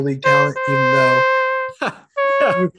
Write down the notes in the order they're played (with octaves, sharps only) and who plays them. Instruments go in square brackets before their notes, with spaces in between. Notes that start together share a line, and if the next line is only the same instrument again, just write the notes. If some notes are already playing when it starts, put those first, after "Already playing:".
[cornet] C5
C5
C#5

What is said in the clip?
league talent, even though yeah,